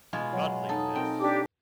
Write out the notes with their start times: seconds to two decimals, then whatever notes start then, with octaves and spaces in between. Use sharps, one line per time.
0.13 B2 G#3 F4 G#5
0.33 F#3
0.69 D#4 A4
0.95 C4 A#4 G5
1.20 D4 G4 D6